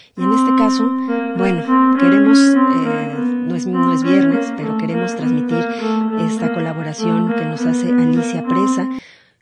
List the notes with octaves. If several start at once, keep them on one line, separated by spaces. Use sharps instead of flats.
C4
A#3
A#3
C4
C#4
C#4
C4
A#3
B3
C4
C#4
A#3
A3
A#3
B3
A#3
A3
A3
A#3
A3
A#3
B3
B3
A#3
C4